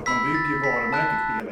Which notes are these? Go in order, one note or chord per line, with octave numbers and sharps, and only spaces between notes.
B5 E6 B6
A6
B6
A5 F#6